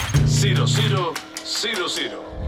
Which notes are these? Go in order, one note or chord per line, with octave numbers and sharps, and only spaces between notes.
A#2 D3